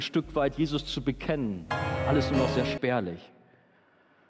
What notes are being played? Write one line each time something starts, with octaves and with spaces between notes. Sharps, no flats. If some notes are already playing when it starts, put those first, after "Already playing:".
F#1
E2 G2 C3 D#3 F5 G#5 C6
E1 D#2 G#3 C#4 C#5 E5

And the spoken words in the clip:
Stück weit, Jesus zu bekennen. Alles nur noch sehr spärlich.